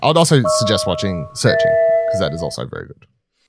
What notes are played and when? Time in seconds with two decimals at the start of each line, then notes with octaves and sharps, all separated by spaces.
0.44 D#5 C#6 E6
1.47 A#4 E5 A6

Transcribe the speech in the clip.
I would also suggest watching Searching because that is also very good.